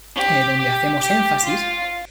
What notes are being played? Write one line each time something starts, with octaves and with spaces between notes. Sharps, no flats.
G4
G4
G4
F4